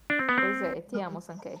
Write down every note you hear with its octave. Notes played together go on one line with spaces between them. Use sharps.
D4
C4
B3
C4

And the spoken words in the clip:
Pois é, te amo, Sanquer.